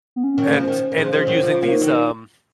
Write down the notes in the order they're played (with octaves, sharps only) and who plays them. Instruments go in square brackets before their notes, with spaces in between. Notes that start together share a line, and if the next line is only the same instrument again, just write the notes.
[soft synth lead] B3
C#4
[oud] D#3 F#3
A#3
F3 G#3
D#3
A#3
F3 G#3
F3 G#3
D#3 F#3
[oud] F3 [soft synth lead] F4
[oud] F#3 A#3
[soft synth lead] D#4
[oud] D#3 F#3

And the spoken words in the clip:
and and they're using these um,